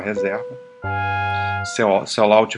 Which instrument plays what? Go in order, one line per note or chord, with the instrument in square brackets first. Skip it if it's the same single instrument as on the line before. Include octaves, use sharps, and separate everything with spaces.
[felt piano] B4
[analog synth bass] G2 [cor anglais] F5 [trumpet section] G#5